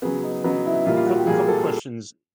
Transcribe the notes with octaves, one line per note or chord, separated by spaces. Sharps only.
C#3 F#3 B3 G#4
D#4
C#3 F#3 B3 D#4
E4
A#2 G3 A#3 F4
F4
F#4
G4
A#2 G3 A#3 G#4
A4